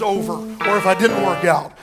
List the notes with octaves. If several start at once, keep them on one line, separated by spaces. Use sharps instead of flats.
A3
E3 E4 A#4 D6 E6
A1 C#3 D4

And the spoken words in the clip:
over or if I didn't work out.